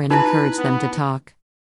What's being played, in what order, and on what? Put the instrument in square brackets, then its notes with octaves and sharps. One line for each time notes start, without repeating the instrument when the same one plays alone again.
[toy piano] D#4 E4 [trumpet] B4
[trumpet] B3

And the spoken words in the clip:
and encourage them to talk.